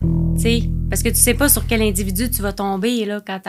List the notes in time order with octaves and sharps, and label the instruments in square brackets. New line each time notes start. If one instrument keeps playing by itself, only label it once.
[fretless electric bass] E1 E3